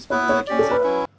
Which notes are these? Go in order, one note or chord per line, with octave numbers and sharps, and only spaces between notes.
B3 E4 B4 C#5
C#5
C#4 G4 D5
A4
B4
F#3 C#4 E4